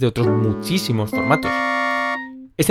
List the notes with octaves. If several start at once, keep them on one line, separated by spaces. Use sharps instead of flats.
A2 G#3 D4 F#4 A4
A3 C4 C6
D5 F5 A#5 C#6